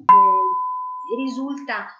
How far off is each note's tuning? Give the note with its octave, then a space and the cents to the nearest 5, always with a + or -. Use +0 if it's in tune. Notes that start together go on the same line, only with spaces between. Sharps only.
B5 +30